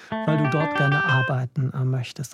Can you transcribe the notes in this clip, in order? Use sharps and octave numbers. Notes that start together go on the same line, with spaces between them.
A3
A3
G4
D4
G4
G4
C5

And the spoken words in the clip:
weil du dort gerne arbeiten äh, möchtest.